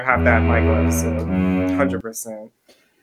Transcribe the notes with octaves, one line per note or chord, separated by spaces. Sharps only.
E2
F#2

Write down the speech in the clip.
have that Michael episode. Hundred percent.